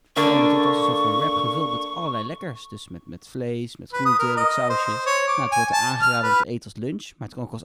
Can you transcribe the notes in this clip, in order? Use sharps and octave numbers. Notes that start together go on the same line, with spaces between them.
D3 A#3 D4 C#6
B4
D#6
A#4
D#5
C5
C#5
D6
G#5
A5
F6
B4